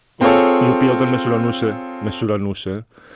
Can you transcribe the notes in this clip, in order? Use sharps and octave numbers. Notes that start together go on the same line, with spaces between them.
C4 F4 G#4 A4 C#5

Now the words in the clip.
mm-hmm. η οποία όταν μεσουρανούσε, μεσουρανούσε.